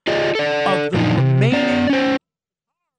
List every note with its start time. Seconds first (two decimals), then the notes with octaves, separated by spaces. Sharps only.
0.07 F4 G#4 D5 D#5
0.35 A4 D5
0.94 F#2 A#2 F3 D4 D#4
1.17 C3
1.52 B3 D5
1.90 C#4 C5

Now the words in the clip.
of the remaining